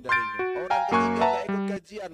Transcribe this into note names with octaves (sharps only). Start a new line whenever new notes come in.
C6 F6 G6 A6 D7
F#4
F5 G5 G#5 A#5
F#2 A#3 G#5 C#6 F#6
B4 E5 F#5 A5 A#5
G3